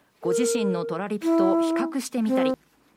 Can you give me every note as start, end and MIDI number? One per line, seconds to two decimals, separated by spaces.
0.23 0.94 70
1.23 1.86 64
2.27 2.51 60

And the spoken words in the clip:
ご自身のトラリピと比較してみたり、